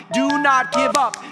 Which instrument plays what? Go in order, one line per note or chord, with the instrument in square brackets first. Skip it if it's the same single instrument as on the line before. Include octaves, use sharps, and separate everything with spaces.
[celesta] E5 A#5 F7
A5 G#6
G#6
D5 E5 A#5 D#6 E6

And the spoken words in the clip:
Do not give up.